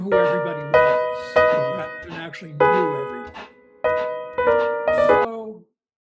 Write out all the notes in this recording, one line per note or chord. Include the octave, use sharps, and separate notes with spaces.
A#4 D5
B4 D#5
B4 D#5
G#4 B4
B4 D#5
B4
A#4 D5
D#5
D5
G#4 B4